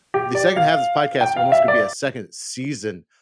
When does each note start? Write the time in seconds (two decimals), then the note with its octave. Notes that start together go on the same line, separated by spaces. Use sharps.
0.14 G4
0.35 D5
0.56 F5
1.21 G5
1.36 F5
1.52 E5
1.68 D5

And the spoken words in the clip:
the second half of this podcast almost could be a second season